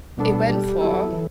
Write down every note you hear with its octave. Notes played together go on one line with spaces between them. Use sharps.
B2 G3 B3 D4 A4
G3 D4 G4
F#3 B3 E4 A4
E3